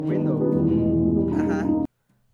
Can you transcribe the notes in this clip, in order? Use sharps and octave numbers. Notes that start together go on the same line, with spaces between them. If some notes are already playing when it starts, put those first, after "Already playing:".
Already playing: D#3
G3 B3 D4
D#3
G3 B3 D4
E2
B2 G#3
E2
B2 G#3
G3
A#3 D#4
G3
A#3 D#4